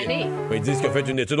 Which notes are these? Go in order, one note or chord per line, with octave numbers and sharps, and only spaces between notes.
E3 E4
D3 F#4
G#4
C#3 G4
C#5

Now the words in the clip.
année. Oui, ils disent qu'ils ont fait une étude.